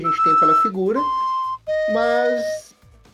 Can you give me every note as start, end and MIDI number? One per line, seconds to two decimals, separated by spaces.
0.04 0.15 88
0.17 0.66 88
0.96 1.54 84
1.67 2.55 75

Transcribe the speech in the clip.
gente tem pela figura, mas